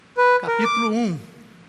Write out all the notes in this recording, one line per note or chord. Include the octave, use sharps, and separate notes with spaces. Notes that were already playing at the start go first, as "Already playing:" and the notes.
B4
A#4
D6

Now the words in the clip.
capítulo 1.